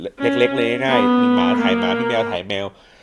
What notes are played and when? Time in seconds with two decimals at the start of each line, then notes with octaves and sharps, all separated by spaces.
0.19 C#4
0.88 B3
1.57 A#3